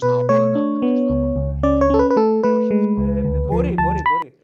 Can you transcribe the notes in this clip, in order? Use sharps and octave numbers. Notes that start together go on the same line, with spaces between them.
B2 B4
A3 C#5
D4
B3
C#2
C#2
C#4 D5
C#5
C#4 A4
B4
B4
A3 A4
A3 B4
G#3
C#2
D2
F3
D2 A5
B5